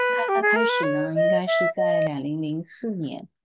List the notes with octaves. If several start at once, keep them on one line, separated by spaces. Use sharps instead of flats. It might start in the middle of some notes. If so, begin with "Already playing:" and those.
Already playing: B4
G4
G#4
A#4
B4
C#5
D#5
E5
D#5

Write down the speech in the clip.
它的开始呢，应该是在两零零四年。